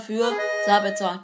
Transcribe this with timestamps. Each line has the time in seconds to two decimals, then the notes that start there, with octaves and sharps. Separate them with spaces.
0.21 B4
0.30 G#4
0.38 D#5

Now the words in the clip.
für Sabitzer.